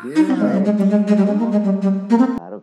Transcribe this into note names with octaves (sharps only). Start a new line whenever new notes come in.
D#4
C4
G#3
G3
G#3
G3
G#3
G#3
G3
G#3
A#3
G#3
G3
G3
A#3
C4